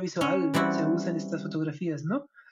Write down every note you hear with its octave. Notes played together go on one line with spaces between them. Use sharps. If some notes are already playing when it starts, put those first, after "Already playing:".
C#4
E3 G3 C4 E4 F#4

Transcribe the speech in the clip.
visual se usen estas fotografías, ¿no?